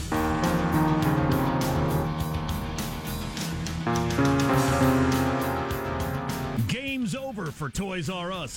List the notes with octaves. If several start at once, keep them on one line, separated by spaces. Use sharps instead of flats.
D#2 D#3
F2 F3
D#3 D#4
C#3 C#4
C3 C4
D#2 D#3
A#2 A#3
C#3 C#4
C3 C4
C#4
C3 C4